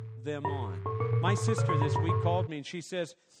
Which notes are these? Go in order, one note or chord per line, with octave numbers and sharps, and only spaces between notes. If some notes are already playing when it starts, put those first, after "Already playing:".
Already playing: A2
G2
A2
A#2
A#2
A2
A2
A#2
C#3
A2
G2
G2
A2